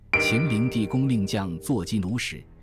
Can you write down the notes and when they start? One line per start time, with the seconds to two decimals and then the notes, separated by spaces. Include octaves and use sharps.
0.13 G2 D#3 D7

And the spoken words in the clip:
秦陵地宫令将坐骑弩使。